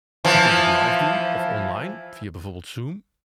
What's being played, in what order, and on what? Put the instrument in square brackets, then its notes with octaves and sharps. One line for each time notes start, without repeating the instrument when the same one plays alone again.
[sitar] E3 F3